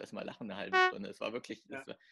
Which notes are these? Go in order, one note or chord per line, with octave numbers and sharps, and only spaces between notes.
F#4